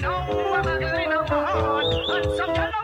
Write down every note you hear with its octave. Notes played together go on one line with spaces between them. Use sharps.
F#3
G#2
G4
C3
E4
D#4
D4
A2
E3
G#2
E4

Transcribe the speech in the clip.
now, I'm a girl in a one. And some girl no